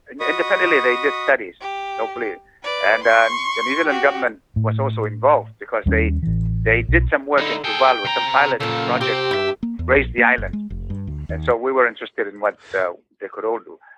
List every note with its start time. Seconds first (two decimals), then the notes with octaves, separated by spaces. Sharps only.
0.20 F#4 D#5 B5 C#6 D#6
1.61 G4
2.63 B4 D5
3.03 C6 C#6
3.85 F#4 G4
4.56 A2
5.86 D#2 G3 B3 C#4
6.23 A1 E3
6.89 B1
7.38 D3 D#4 E4
7.64 G#4 A4 G5
8.05 C3 A#5
8.60 A#2 C#3 F3 A#3 A4
9.01 C3 C4 G4
9.31 G2 E4 E5
9.63 A#3
9.79 E2
9.96 A#1
10.18 A#3
10.38 F#1
10.53 G#3
10.70 F1
10.90 G2
11.07 D2
11.29 D#2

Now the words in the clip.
independently. They did studies, hopefully, and uh, the New Zealand government was also involved because they they did some work in Tuvalu, some pilot project to raise the island, and so we were interested in what uh, they could all do.